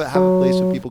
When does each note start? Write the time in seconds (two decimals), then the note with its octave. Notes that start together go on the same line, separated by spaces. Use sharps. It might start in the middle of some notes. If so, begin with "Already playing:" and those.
0.15 F#3